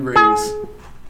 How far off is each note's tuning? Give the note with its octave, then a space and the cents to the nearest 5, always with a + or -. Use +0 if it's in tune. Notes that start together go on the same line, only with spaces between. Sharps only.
G#4 +30